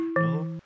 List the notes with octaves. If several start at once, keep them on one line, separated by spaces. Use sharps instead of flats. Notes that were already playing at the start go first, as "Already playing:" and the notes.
Already playing: E4
E3